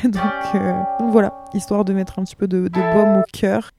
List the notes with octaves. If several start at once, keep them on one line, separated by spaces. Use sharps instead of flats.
C#4 G4 D5
E4 A4 E5 A5